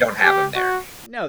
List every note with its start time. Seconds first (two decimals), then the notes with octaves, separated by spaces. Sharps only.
0.23 G4
0.56 F#4